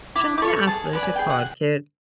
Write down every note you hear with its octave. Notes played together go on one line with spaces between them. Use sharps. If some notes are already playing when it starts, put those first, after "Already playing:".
E4 D6
D6
A4 C#5 C#6
G#4 A5
G#5
B4 D5
G#5
G#4 G5
F#5